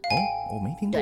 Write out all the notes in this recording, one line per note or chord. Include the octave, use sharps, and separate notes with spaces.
F5
G#5
G5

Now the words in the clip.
哦，我没听过。